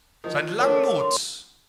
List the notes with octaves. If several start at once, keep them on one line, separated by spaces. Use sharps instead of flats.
D#3 F3 D#4
A3 D4 A#4 C#5 D6
C6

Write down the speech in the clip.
seinen Langmut,